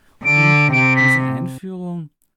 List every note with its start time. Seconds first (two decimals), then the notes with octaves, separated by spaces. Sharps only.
0.25 D3 D7
0.72 C3 D7
0.96 B6